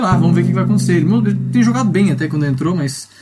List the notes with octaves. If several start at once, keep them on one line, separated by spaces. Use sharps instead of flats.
C3 F#3 A#3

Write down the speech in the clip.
lá, vamos ver o que vai acontecer. Ele tem jogado bem até quando entrou, mas